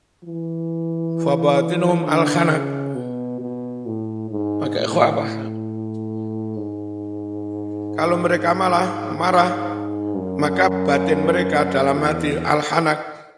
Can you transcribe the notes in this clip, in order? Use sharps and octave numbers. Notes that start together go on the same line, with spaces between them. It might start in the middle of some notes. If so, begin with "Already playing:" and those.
E3
D3
C#3
B2
B2
A2
G#2
A2
G#2
F#2
E2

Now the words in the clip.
Fabatinuhum al-khanak. Pakai apa? Kalau mereka malah marah, maka batin mereka dalam hati al-hanak,